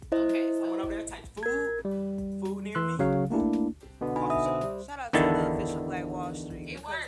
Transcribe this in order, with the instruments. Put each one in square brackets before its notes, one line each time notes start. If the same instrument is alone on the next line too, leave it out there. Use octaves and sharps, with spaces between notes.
[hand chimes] E4 C5 D#5
A#4 G#6
[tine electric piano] G3
E3 C6 E6 F#6
C#3 F#3 F5
A3 A#3 D4 E4
B2 D3 B3
[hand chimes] D#4 G#5 B5
E5 D#6
C5
[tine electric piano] G3
[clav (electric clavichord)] E2 D3 D#3 E4 A4 A5